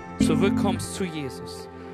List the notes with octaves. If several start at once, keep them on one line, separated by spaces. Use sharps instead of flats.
G1 F2 D3 A3 C4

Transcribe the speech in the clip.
zurückkommst zu Jesus,